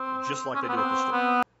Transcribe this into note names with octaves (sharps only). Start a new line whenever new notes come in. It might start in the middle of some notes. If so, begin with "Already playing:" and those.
Already playing: C4
C#4
C4
B3
C4
B3